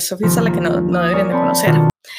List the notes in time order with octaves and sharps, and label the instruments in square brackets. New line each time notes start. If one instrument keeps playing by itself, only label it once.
[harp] D#2 C3 F3
A#3
D#6
A#4 C#5 D5 G#5
C4 C#5 A5 B5
B2 D#3 D4 F4 F#4 A4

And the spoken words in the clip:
Sofía es a la que no, no deberían de conocer.